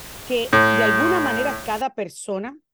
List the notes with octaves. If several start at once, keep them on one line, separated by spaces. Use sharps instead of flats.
A2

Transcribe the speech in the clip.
que de alguna manera cada persona